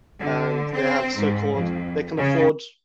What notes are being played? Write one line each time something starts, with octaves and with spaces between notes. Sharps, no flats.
D3
C4
G#2
F2
C#3